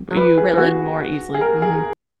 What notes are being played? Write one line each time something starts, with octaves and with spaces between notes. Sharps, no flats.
B4
G#4
F#4
G#4
A#4
G#4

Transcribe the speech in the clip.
Oh, you really? burn more easily. Mm-hmm.